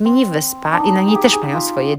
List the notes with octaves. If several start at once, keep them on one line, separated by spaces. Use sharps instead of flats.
C4
D4
D#4
G#4
G4
G#4
G4
F4